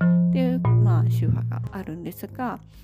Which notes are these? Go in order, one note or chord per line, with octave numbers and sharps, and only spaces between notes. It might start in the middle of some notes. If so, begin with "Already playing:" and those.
F3
A#2